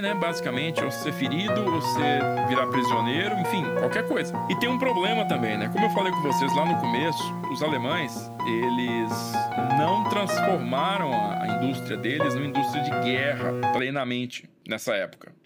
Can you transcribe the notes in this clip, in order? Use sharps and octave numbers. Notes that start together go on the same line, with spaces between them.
F3 A#4
F3 B4
A#2 B4
A#2 C#5
F3
A#2
B2 D#5
B5
B2
A#5
B2
F#5
B2 F5
G#5
B2
C#6
B2
B5
B5
A#2 A#5
A#2
F#5
A#2
A#4
F3 B4
C#5
F3
B4
F3
A#2 A#5
B5
F3
B5
F3
A#5
F3 F#5
A#2
F3
F3 G#5
A#5
F3
B5
F3
A#5
F3 A#5
G#5
A#2
A#5
A#2
A#5
F3 B5
F3 B5
A#2 A#5
A#2 B5
A#2
F3 B5
F3 A#5
A#2
A#2
A#2 G#5
F#5
A#2
G#5
A#2
A#5
A#2 B5
F3 D#5
F5
D#5
F3
F3 B5
A#5
F3
G#5
F3
F#5
B2 F5
B2
B2
B2 C#5
B2
G#5
B2
F#5
B2 F5
B2
B2
B2 G#5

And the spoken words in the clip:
né? Basicamente, ou ser ferido, ou ser virar prisioneiro, enfim, qualquer coisa. E tem um problema também, né? Como eu falei com vocês lá no começo, os alemães, eles não transformaram a, a indústria deles numa indústria de guerra plenamente nessa época.